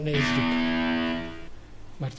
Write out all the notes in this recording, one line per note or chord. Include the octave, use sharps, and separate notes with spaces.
E2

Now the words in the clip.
nézzük, mert